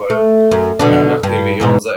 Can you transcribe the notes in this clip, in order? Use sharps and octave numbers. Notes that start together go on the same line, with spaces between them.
A3
F#2
B2 D3 D4
G2
E2 G#2 B2